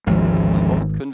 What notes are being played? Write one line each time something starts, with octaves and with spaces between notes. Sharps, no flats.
G#1 D2 F3 G#3